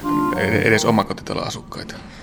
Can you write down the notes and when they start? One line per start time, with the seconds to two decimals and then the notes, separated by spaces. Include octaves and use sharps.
0.02 D4 F4
0.32 G2 F#3
0.65 D#3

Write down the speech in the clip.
edes omakotitaloasukkaita.